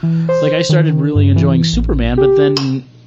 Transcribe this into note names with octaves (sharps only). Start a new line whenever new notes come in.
E3
C5
D#3
G2
E3
A1
G4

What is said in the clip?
like i started really enjoying superman but then